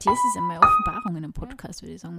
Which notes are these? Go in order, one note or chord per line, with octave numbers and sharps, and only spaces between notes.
B5
D#6